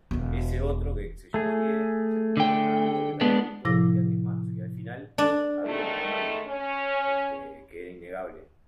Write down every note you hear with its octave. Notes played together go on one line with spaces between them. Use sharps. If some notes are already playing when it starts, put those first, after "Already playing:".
E1 E2
A3 G#4
D3 G5
G#3 B3 D4
A2 C3 F3 E4 D6 A#6
D4
G#2 D#3 A3
C#4